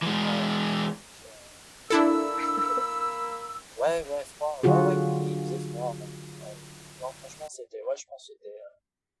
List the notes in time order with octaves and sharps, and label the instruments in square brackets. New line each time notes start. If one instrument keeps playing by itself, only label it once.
[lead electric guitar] E3 G#3
[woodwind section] A#3 B5 E6 [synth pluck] D4 E4 A4
[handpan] D3 F#3 F4 F#4 G#4